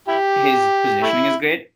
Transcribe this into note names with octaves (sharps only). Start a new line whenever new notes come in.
E4 G4
A3 E4